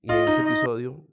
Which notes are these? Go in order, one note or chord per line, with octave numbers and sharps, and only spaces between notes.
F4 D#5
D#4
D#5